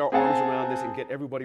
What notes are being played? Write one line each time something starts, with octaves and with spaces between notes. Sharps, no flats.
C4 G#4 F5 F#5 A5 A#5